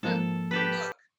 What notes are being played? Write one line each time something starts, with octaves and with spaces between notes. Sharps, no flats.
G#2 F3 A#3 A4
G4 A4 B4